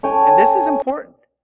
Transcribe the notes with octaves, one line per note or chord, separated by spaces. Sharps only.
A4 C#5 G5 G#5